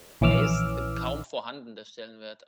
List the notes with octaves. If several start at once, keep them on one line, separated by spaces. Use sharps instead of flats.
A#1 E3 C#4 D6 E6 F6